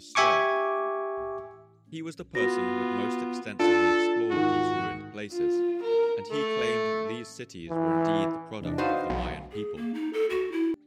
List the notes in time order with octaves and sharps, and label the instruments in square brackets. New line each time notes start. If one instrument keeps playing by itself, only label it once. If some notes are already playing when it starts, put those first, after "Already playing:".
[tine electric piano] G4 E5 G#5 C#6 D6
[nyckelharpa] B3 F4 [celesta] F#4 A#6
[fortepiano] D4 [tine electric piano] F4 [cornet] A4
[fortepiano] G#2 D#3 [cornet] F#4
[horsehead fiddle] F4
A#4
[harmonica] A3
[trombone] E3
[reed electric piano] E2 C3 E3 [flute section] D4 D#5
[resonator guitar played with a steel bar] D#4 B4 C5 [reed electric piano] F#4 F5
[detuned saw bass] B1
[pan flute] G#4
A#3
D#4
A4
F#4
E4